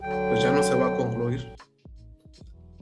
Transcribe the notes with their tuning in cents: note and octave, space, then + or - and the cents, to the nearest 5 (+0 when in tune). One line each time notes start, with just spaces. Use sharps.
D3 -5 F#3 +5 G5 +0